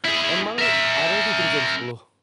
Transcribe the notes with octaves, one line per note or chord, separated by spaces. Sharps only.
E4 G#4
A#4 E5